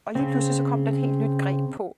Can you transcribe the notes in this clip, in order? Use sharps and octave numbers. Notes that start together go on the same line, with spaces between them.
C#3 C4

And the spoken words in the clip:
Og lige pludselig så kom der et helt nyt greb på,